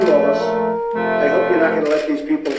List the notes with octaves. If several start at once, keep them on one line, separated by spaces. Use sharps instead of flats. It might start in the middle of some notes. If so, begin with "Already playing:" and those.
Already playing: A#2 F3 A3
A#4
C3 F3 A3
A#4